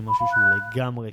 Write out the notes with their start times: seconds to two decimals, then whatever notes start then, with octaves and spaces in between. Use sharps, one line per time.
0.08 B5
0.20 F5
0.32 F#6